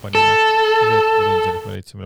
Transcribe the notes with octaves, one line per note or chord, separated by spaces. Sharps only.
A4